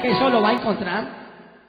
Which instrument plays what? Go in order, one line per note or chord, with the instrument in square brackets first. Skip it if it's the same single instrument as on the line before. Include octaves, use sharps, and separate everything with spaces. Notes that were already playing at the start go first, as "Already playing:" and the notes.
[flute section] F#4 [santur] B4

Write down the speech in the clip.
que eso lo va a encontrar.